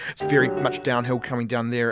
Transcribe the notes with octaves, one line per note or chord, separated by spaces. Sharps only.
D2 G4
D3 F#3
F#4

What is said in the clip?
It's very much downhill coming down there.